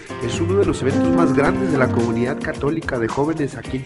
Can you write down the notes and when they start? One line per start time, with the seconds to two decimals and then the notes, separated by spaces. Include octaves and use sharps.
0.09 C3 F3
0.30 A#2
0.37 G2
0.65 G2
0.73 F2
0.81 G2
0.92 A#2 C4
1.13 C3
1.34 C3
1.55 C3
1.68 A#2
1.75 A#3
1.82 G2
1.96 A#2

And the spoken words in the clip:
es uno de los eventos más grandes de la comunidad católica de jóvenes aquí en